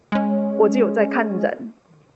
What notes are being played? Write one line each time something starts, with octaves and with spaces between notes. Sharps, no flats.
G#3 C#4